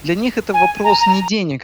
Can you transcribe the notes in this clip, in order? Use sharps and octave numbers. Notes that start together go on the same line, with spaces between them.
G#5
A#5
A#5